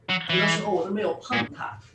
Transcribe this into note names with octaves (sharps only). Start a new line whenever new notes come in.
F#3
E3
A#2